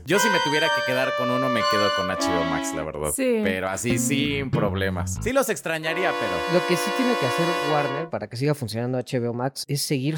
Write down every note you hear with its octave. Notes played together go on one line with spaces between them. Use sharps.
B4 C5 A#5 B5 G6
D5
C6 F#6
C#4 E4
B2 A#3 C4
A1
C#3 E3 A3
F#2
G#1
D4 F4 B4 C#5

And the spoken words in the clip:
Yo si me tuviera que quedar con uno, me quedo con HBO Max, la verdad. Sí. Pero así sin problemas. Sí los extrañaría, pero... Lo que sí tiene que hacer Warner para que siga funcionando HBO Max es seguir